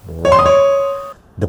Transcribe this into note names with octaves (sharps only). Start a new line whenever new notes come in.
C#5
C6
D#6
C#5